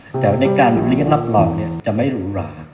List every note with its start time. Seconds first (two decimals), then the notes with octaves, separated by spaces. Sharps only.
0.14 C3
0.45 G3
0.76 A#1
1.07 A#2
1.38 E2